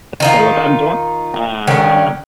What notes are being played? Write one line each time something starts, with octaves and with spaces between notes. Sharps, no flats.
D#3 D#4 F4
D3 D#3 C#4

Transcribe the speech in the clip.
Por lo tanto, ah,